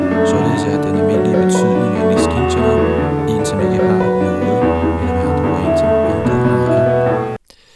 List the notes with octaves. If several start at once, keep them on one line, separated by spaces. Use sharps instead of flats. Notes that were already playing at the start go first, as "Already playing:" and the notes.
Already playing: F#2 F#3 D4
A3
D3
D3
D4
A3
F#3
F#3
B4
D4
A3
E2
F#4
A3
E3
D3
A4
D4
F#3
F#3
B4
D4
B3
E2
E2
B3
D3
E2
E4
A3
E3
B2
B2
E4
B3
A2